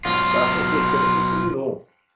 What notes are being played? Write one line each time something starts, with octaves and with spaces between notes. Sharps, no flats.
B1 F4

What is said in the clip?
está acontecendo com o Coliron.